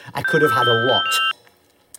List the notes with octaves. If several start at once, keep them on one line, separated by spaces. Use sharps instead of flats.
G6
E6
G7
G7
F7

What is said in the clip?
I could have had a lot.